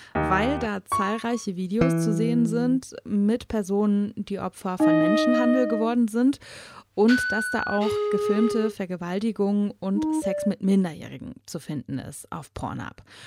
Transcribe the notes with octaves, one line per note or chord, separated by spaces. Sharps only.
D#2
C#6
E3
D#4 D#5
F#6
G#4
D#4
D5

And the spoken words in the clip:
weil da zahlreiche Videos zu sehen sind mit Personen, die Opfer von Menschenhandel geworden sind und dass da auch gefilmte Vergewaltigungen und Sex mit Minderjährigen zu finden ist auf Pornhub.